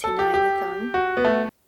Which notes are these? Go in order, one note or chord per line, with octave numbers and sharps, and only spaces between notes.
A4
G4
G4
F#4
B3
A3